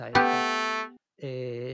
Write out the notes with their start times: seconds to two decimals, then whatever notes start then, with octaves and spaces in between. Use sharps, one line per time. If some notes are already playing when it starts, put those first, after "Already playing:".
0.15 A3 B3 G4